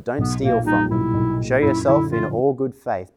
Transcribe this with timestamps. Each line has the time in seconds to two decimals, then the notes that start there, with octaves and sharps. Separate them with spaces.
0.18 B1 B3
0.42 A#2 A#3
0.66 G3 D#4
0.91 B1 E4
1.14 B1
1.39 A#2
1.62 F#2 E4
1.87 D3 E4
2.10 F3 F4